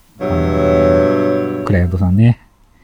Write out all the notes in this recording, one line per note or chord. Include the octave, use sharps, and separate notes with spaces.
G2 B2 F#3 C#5 E5